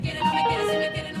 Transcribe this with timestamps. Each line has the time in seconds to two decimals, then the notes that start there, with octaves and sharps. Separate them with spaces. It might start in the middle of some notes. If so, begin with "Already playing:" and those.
0.22 A#5
0.34 G5
0.45 A#4
0.57 G#4
0.69 D#5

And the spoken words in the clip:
quiere, no me quiere, si me quiere, no